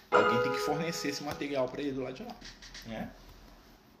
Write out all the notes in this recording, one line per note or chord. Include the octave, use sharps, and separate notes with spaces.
G#4 B4 D#6 F6